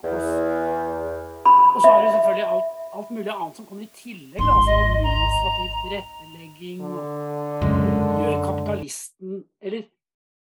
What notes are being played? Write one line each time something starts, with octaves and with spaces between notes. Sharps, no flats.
E2
B5
E5
G#1 C#2 C6
D#5
A#5
D3
F#2 C#3 G#3